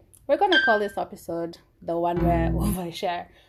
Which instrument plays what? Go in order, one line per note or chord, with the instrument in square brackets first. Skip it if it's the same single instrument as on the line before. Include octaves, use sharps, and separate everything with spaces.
[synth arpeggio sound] G6
[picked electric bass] B1 E3